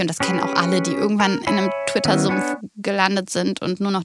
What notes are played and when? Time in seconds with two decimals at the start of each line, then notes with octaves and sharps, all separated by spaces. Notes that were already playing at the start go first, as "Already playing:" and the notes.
0.20 C#4 G4 G#4 B4
1.20 A#4
1.47 C#5 E5 G#5 B5
2.05 D#3 B3 C#4 E4
2.29 B3 D4 C#5 G#5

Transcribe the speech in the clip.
Und das kennen auch alle, die irgendwann in einem Twitter-Sumpf gelandet sind und nur noch